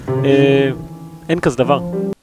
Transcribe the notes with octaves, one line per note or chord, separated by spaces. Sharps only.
C3
C#3
D3
D#3
E3
F3
G3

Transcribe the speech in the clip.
אה, אין כזה דבר.